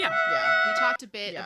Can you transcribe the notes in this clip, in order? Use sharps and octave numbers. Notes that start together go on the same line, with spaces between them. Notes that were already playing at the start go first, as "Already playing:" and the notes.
Already playing: E5
F#5
F#5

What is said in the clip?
Yeah. Yeah. We talked a bit Yeah.